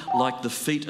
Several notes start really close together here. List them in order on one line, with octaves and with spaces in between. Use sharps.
G5 F#5 A#5 A5 D6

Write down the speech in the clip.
like the feet